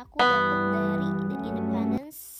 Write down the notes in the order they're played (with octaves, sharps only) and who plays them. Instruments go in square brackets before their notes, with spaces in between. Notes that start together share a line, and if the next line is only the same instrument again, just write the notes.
[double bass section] G2 E3 G3 [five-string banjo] B3
[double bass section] G2 F#3 A3 C#4